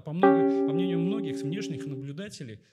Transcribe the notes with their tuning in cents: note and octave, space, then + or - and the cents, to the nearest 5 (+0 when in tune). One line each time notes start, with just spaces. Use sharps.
C#4 +0 G4 +0